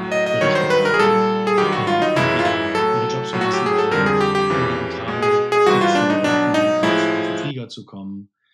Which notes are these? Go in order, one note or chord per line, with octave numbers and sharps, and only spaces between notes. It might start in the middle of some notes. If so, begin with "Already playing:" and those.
Already playing: A2 F#3
D#5
D#5
G2 D#3 F#3 C#5
C5
B4
A#4
G#4
A#2 G3 A4
G#4
G2 D#3 F#3 G4
F#4
F4
D#4
F#2 C#3 E3 G#3 E4
F4
E4
A2 F#3 A4
A2 F#3
F#4
G4
G#4
A4
F2 D3 G3 A#4
G#4
G4
G4
F2 C#3 E3
B2 G#3
G#4
G#4
G#2 E3 G3 F#4
F4
D4
D#4
B2 F#3 D4
D#4
A2 F3 G#3 E4